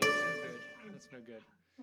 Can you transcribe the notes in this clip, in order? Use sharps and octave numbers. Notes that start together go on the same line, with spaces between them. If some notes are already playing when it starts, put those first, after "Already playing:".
D5